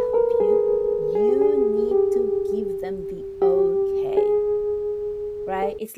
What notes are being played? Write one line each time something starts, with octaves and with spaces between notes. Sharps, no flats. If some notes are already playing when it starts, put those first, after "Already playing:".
Already playing: A4 B4
A#4
G#4
G#4
G4
G#4
G4
G4
G#4
A4